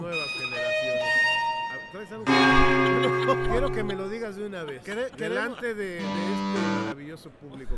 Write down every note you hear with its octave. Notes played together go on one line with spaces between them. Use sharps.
D#6
D#5
A#5
C3 F#4 G#4
G3 D4
A2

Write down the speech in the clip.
nuevas generaciones. ¿Traes algo contra mí? Quiero que me lo digas de una vez. Quere- delante de, de este maravilloso público.